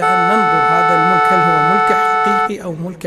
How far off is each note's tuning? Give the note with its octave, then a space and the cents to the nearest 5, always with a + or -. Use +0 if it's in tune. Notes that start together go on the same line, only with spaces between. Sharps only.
A4 -5 F#5 +0